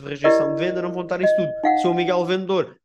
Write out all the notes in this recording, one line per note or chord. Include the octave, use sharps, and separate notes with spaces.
E4 G4 A#4 D5 D#5
D#5
D#4 F5 F#5